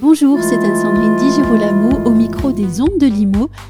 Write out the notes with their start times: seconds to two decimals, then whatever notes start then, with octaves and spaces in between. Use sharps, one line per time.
0.30 E3 G#3 A3 E4 F4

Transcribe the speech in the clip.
Bonjour, c'est Anne-Sandrine Di Girolamo au micro des Ondes de Limo,